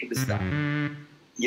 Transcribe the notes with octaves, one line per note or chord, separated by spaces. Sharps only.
C3
G#2
F#2
D3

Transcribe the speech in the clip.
publicidad. Y